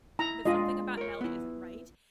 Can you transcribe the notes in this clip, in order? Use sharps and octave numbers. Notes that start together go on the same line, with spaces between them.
E4 A#5
G#3 D4 F4 G#4 D#5
A#4 C#5
B3 E4